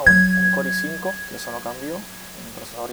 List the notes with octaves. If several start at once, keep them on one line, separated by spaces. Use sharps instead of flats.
F#3 G#6